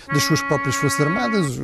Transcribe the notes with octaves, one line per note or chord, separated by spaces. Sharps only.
C#4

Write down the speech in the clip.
das suas próprias Forças Armadas,